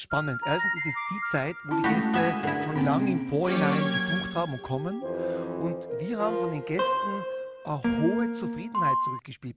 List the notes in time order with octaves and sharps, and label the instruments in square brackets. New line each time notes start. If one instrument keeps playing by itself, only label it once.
[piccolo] F6
A#5
A#6
C7
D6
F6
[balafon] C#4 E4 A5
[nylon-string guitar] G#3 A3 F5 [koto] F#4 G4 [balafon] B5
[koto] B3 E5 G#5
[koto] D3 E4 [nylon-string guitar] G#4 A#4 F#5
[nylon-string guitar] C3 G5 [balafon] A#3 C4 C#4
[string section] F#3 A#3 C#4 G4 C#5 D5
G#6
[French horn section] G4
[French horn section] F2 E3 [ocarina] C5
[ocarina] A#4
[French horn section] F3
[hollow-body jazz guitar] C5
A#3
[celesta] C6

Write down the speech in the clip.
spannend. Erstens ist es die Zeit, wo die Gäste schon lang im Vorhinein gebucht haben und kommen. Und wir haben von den Gästen eine hohe Zufriedenheit zurückgespielt